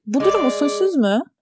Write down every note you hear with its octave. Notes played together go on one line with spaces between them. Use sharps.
G#3 D5 D6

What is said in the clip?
Bu durum usulsüz mü?